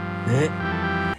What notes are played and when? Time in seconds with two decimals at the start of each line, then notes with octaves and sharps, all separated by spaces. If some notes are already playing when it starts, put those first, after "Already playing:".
Already playing: G2 F3
0.60 F2 E3 G3 G4
0.72 A4
0.83 G4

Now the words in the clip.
ね